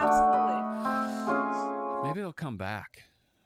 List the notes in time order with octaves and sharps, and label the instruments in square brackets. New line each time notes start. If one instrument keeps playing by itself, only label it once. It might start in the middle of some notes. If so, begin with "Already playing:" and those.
[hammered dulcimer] A3 D4 F#4
D#5 B5
C4
C#4 F4 G#4